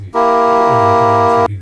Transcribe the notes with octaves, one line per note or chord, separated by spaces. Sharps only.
A#3 E4 G4 A#4